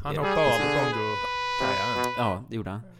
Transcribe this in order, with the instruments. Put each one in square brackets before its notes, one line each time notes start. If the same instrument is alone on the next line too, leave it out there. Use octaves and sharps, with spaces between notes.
[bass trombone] G3 [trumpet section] G#4
[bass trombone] D3
[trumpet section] B4
[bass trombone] C3
B2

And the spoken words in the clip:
Han Erik, hoppade av bongo-karriären. Ja, det gjorde han.